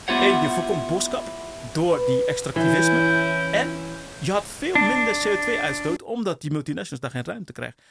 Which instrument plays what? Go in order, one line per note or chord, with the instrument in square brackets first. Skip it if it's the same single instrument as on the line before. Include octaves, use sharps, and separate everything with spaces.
[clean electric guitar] B3 E4 F4 G4 C#5 F#5
[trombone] B4
[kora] E3 [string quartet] C#4 E4 [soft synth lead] G6
[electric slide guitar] D4